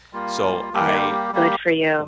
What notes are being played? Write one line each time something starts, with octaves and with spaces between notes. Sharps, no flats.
G3 A#3 F4
G3 A#3 G4
G3 A#3 G4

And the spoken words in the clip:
So no, I good for you.